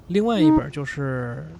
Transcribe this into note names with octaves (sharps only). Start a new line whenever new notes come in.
D#4